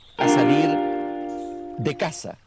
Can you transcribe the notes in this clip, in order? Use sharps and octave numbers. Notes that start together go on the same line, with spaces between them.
D4 F4 G4 A#4